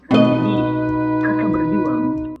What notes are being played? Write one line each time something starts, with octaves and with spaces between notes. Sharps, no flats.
B2 D#3 A3 C4 D#4 B4 D#5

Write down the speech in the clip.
Jadi kata berjuang